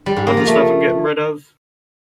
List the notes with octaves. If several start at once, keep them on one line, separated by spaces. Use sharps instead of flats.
G3
G#2
A#3
F3
A3